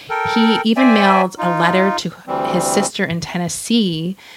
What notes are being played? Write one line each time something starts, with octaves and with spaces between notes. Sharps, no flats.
A4 A#4 G5
C5 D5 E5 G5 G#5
D#4 F4
D2 E3 G3 C4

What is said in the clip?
He even mailed a letter to his sister in Tennessee